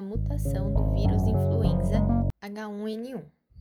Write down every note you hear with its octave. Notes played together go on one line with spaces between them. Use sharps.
G#1
C#3
G#1
F#2
C#3 F#3
F#1 F3
F#1 G#3
A#3